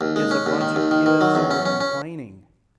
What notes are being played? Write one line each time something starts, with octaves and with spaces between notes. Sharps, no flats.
D#2
G#3
C#4
D#2
D#3
D#2
D#3
D#3
F#3
E2
C#4
C#4
C#4